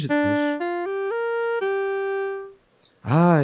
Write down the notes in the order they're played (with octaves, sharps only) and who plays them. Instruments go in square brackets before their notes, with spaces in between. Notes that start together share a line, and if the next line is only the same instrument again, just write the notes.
[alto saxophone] D4
F4
G4
A#4
G4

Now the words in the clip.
de Deus. Ah,